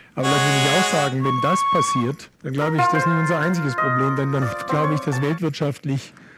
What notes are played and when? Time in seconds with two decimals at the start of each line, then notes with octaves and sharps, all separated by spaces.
0.24 G#3 F#4 C#5
1.21 C#6
2.61 A#4
2.78 F4
2.95 C5
3.78 D#5
4.42 D5
4.69 C4
4.84 C#5
5.12 A5